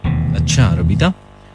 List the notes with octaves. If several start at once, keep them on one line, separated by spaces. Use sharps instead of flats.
E1 D#2 C3